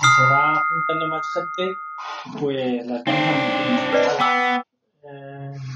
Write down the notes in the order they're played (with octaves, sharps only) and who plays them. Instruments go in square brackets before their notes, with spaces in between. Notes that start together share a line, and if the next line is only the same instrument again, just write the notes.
[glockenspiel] D#6 F6 C7
[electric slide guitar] C4 D4 [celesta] D#4
[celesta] B4 D5 D#5
[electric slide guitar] B3 [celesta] G5 D6 E6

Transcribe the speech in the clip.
se va juntando más gente, pues las vamos admitiendo en la sala. Eh,